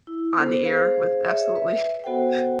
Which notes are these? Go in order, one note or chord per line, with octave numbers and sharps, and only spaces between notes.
E4
B3 D4 A4 C5
G#4 C5 F5
G#4 C#5 D5 E5
B4 E5
B3 F#4 A4 C5 F#5 G5